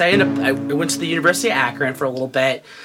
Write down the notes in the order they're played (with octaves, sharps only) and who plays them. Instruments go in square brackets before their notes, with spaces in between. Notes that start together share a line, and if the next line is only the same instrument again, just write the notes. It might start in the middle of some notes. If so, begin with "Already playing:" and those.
[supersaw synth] A2 C#3 [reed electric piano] C#4